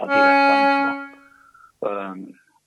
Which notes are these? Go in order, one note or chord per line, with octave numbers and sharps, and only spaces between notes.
C#4